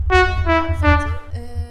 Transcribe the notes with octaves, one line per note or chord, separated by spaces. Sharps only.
F#4
E4
D4